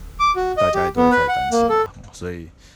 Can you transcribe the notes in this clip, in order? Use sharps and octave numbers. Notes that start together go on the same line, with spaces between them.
D6
F#4
D#5
G4
B3
B4
F#5
A#3
A4